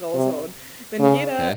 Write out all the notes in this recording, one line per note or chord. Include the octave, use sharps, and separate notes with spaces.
C3
C#3